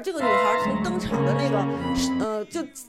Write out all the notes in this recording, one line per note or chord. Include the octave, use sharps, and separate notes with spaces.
B4 E5 F5 A5 A#5 C6
D2 F#3 G#3
C#3 A#3 C#4
F2 B5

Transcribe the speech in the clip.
这个女孩从登场的那个呃，就